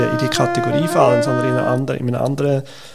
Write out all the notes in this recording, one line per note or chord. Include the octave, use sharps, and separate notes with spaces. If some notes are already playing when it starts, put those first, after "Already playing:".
Already playing: D#4
F4
D4
D#4
F4
G#4
D4
D#4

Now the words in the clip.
in die Kategorie fallen, sondern in eine andere, in eine andere